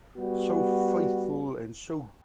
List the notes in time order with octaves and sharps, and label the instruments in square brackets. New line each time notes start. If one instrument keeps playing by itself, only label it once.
[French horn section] G3 B3 F#4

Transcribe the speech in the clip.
so faithful and so